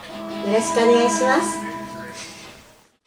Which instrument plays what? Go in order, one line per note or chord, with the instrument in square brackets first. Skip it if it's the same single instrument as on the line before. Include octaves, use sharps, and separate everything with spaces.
[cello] G#3 E4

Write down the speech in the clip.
よろしくお願いします。